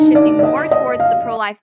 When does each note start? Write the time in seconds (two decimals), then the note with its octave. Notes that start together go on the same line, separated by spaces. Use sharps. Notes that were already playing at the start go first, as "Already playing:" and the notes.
Already playing: D4 D#4
0.15 D5
0.39 D5
0.43 D#5
0.71 D#5
1.00 F5